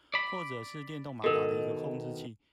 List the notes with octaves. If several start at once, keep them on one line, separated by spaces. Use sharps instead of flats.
D5 B5
B2 D#3 A4 A#4